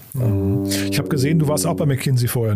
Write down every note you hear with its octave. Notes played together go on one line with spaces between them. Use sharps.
G2
F#2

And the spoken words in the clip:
Mhm. Ich habe gesehen, du warst auch bei McKinsey vorher.